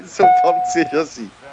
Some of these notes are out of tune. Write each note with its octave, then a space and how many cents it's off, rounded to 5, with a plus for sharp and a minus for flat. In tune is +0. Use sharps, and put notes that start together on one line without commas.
F#5 -25